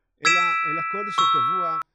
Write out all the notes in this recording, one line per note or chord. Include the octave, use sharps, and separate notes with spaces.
E6 G#6 B6 D7 E7
C#6 E6